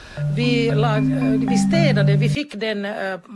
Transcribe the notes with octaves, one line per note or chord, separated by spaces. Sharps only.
D3
C4
D3
C4
C4
G3
D3
D3